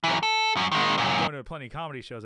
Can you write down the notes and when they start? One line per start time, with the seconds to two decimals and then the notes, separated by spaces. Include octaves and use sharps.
0.04 E3 F#3
0.23 A4
0.57 F#2 F#3
0.72 D#3 G#3
0.98 F#2 A#2